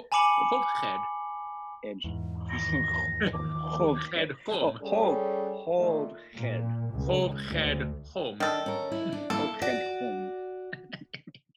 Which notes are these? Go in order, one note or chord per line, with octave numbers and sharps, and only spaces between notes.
G#5 A5 B5 D6 C#7 F#7
E2 G#2
D#2 D#3 F3 A#6
D6
G3 C#4 G#4 A4
A#2 D#3 A3
A#2
C#2
D2
D#3 D4 A4
C#4 A#4
E4
D4
A#3 E4 A4
F#4 D5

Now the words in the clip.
Hofged. edge Hofged Hold, hom. hold, hold head. Hofged hom. Hold head home.